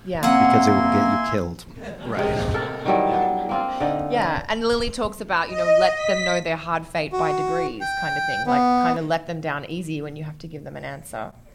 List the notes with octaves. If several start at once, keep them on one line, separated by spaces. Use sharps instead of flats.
C3 A#3 C#4 E4 F#5 G#5 C6
C3 G#3 A#4 D#5
A4 A#4
D#3 F#3 G3 E4
B3 D4
A#3 C4 F4
D3 D#4 D#5
D#5
B6
F#4
G5
B3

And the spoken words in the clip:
Yeah. Because it will get you killed. Right. Yeah. Yeah, and Lilly talks about, you know, let them know their hard fate by degrees kind of thing. Like kind of let them down easy when you have to give them an answer.